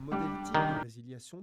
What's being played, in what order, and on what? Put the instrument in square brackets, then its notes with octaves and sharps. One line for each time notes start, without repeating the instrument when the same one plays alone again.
[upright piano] G3 D4 G4
[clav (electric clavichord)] D#3 [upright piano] G3 D4 G4